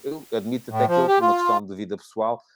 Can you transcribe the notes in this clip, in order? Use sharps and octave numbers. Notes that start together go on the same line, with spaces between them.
A2
F3
G4
F4